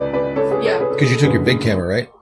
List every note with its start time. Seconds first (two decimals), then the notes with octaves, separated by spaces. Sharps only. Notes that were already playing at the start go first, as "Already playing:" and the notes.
Already playing: C#2 C#3 B4 D5
0.14 B4 D5
0.36 A4 C#5
0.51 G#4 B4
0.65 A4 C#5
0.80 G#4 B4
0.91 A4
1.03 G#4
1.13 A4
1.24 F#1 F#2 D3 G#4 B4
1.46 G#4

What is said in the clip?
Yeah, Because you took your big camera, right?